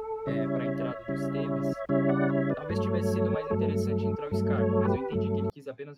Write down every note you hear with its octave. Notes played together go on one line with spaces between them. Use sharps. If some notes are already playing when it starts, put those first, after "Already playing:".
Already playing: A4
C#3 G3 C#4 E4 C#5 E5
C#3 G3 C#4 E4
C#3 G3 C#4 E4 C#5 E5
D5 F#5
C#5 E5
B4 D5
G2 F#3 A3 A4 C#5
G2 F#3 A3 A4
G2 F#3 A3 A4
A4 C#5
G4 B4
G2 F#3 A3 A4